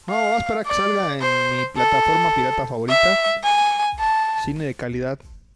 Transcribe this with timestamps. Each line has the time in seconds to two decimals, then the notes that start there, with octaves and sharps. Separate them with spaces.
0.10 F5
0.66 D5
1.22 C5
1.77 A4
2.89 E5
3.44 G#5
4.00 A5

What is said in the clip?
No, voy a esperar que salga en mi plataforma pirata favorita. Cine de calidad.